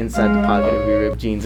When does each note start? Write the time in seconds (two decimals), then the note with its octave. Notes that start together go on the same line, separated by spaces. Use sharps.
0.15 G#3 F5
0.57 C#5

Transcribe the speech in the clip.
inside the pocket Oh. of your ripped jeans.